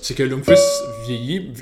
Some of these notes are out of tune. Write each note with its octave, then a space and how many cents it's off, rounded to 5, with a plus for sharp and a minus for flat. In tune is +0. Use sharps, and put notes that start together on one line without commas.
C#5 +40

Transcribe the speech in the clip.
C'est que Lundqvist vieillit.